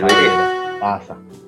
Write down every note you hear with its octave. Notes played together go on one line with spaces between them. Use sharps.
F#4